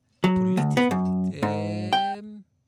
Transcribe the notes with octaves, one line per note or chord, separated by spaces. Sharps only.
F#3
D2
B3
F#2
G#2
G5